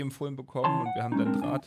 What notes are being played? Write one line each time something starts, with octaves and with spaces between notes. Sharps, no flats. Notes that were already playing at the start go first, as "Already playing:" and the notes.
D#3 E3 C#5 A5 C6
F#5
G#3 C#4 D#4
G#3 C4 D4 A#4
D2 D4 G#5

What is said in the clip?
empfohlen bekommen und wir haben dann Draht